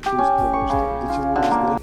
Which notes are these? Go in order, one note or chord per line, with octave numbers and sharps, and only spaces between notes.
G4
C#4
C#6
C#3
F4
D3
A#3